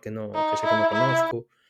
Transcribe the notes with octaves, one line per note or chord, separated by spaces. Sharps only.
D#4
E4
E4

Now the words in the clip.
que, no, que sé que no conozco,